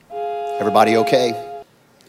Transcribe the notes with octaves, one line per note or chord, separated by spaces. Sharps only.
G#4 F5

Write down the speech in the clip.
Everybody okay?